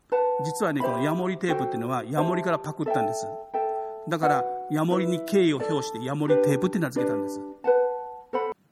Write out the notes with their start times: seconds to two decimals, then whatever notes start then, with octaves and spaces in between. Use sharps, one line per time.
0.12 B4 F#5 A5
0.80 G4 C5 E5 B5
1.48 F#4 A4 C5 G5
2.17 G4 C5 E5 A5
2.86 A4 E5 G5
3.54 A4 E5 G5
4.22 F#4 B4 F#5
4.90 E4 B4 E5
5.60 A4 D5 A5
6.27 D4 G4 B4
6.96 D4 G4 B4 D5
7.64 B4 F#5 A5
8.33 A4 C5 F#5 B5